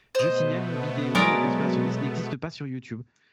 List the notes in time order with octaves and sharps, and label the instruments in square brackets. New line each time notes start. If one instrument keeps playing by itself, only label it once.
[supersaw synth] B2 A3 B3 [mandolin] C5 D#5
[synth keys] F#3 A6 [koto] G#3 A#4 D5